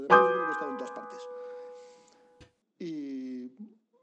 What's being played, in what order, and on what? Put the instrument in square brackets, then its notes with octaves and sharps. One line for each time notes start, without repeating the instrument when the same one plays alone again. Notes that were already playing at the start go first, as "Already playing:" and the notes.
[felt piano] B4 G#5 C6 D6 D#6 G6